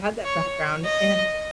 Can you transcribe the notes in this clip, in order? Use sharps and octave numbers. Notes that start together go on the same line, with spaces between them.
C#5
D#5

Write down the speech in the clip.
had that background and